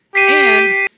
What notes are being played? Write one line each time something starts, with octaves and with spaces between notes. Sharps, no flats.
G4 B6 C7 D#7